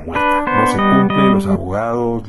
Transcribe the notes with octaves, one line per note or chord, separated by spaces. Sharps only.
D4 B4
B3 C5
G3 D#5
G3 D#5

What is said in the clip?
muerta, no se cumple, los abogados,